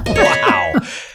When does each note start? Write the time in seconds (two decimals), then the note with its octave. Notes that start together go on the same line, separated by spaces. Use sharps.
0.06 D#5
0.16 C#5
0.25 B5